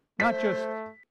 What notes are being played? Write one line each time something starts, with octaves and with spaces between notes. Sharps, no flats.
A3 C5 B6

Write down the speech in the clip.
not just